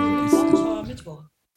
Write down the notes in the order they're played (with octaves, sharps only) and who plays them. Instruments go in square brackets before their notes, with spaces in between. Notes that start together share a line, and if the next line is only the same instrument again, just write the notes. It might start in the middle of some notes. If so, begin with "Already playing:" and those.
Already playing: [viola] D4
[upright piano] E4
E4